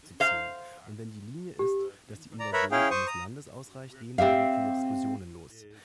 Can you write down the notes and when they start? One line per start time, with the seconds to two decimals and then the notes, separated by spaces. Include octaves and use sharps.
0.20 C5 F5
1.59 G4
2.40 D5 A#5
2.53 A#4 B4 C#5 E5 A#5 B5
2.71 C#4 E4 G#4 F5 G5
2.91 C5 C#6 D#6
3.07 A#5 D#6
4.18 C4 G4 E5 F5